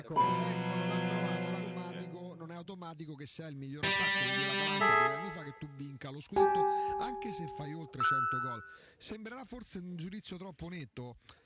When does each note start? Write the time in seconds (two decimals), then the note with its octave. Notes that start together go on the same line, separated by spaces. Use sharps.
0.16 B2 F3 F#3 B5
3.84 G3
4.81 G#4 A4 E5
6.36 G4 G#5 A5
8.00 E6 F#6